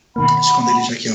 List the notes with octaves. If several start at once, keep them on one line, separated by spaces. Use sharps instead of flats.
B2 D#3 A#3 F#5 B5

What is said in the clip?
aqui, ó. Esconder ele já aqui, ó.